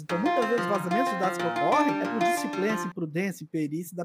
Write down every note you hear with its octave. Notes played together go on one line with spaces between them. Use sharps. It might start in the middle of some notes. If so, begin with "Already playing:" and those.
G#2
F4
C4
F3
G#2
F4
C4
F3
A#2
F4
D4
G3
A#2
F4
D4
G3
F3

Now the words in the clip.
Então muitas vezes os vazamentos de dados que ocorrem é por disciplência, imprudência, imperícia da